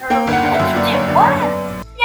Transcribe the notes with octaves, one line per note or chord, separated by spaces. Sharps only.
A#3 G5
G1
F#5
D3 F#5
E5
F#2
A#3 D5
G1 C#5
D3 D5
F#2 C#5
B3 D5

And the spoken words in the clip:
turtles. And like, you did what? Yeah,